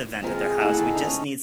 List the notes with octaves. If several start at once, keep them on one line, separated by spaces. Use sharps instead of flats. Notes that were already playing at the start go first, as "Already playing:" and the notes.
G#3 C4 F4 A#4
G#4
G#3 A3 E4 F#5
G#4 A4
A3 D#4
C#4